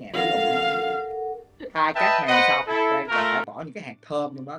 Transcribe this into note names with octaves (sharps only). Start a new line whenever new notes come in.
A4 A#4 F5 F#5
B4 D#5 E5 G5 A5
B4 C5 D#5 F#5
E4 A4
A3 F4 A#4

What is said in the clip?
nhà thú rừng hết. Thay cát mèo xong, tụi em còn phải bỏ những cái hạt thơm trong đó